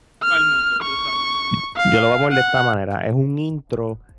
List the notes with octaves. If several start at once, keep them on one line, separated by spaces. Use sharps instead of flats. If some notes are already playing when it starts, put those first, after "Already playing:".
F6
C#6
F5
F#5